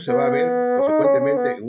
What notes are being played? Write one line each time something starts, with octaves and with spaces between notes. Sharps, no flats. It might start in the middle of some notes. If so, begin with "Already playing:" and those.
B3
C#4
D#4
C#4
C#4
B3